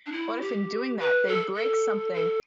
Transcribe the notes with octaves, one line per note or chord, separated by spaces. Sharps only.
D4
E4
G4
B4
A4
A4
A4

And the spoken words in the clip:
What if in doing that they break something